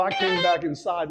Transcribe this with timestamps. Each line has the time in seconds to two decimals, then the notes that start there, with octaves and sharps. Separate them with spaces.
0.12 G5
0.20 F#4
0.28 A4
0.36 C5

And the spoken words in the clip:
I came back inside